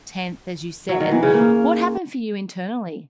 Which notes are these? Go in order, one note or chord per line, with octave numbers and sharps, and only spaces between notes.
F#3
D#3
E3
C#3
A#3